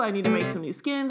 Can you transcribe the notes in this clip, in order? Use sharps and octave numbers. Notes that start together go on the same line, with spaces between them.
E2 A3
C3 G3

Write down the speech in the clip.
I need to make some new skins.